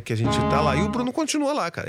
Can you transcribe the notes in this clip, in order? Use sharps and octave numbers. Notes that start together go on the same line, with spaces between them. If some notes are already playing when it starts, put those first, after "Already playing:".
E2 D3 G#3 A3 C#4